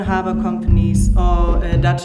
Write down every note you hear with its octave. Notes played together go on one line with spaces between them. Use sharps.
F#3 A3
D3
G2 C3
D1 G1
C3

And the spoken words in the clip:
harbor companies or uh, Dutch